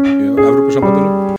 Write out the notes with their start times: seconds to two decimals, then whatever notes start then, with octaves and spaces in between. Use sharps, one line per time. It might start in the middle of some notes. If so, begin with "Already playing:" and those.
Already playing: C#4
0.37 G#4
0.82 G3